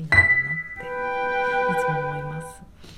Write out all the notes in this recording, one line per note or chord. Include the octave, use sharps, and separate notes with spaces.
B6
B4 G5